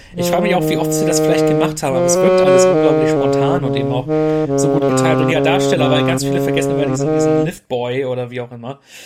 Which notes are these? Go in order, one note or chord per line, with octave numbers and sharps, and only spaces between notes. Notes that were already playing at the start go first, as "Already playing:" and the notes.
F3
D#3
F3
F#3
F#3
D#3
C#3
C#3
D#3
C#3
C#3
C3
C#3
C3
C#3
C3
C#3
D#3